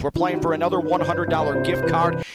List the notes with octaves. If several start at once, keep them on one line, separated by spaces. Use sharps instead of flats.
D#3 E4
G4
F#4
G2
D#3 B4
B4
G1 C5
B4
C2
C5
C3 C5
C5
E3 B4
B4